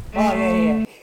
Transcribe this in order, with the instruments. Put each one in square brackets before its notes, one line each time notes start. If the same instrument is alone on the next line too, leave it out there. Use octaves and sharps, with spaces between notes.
[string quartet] A3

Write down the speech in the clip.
Oh yeah, yeah,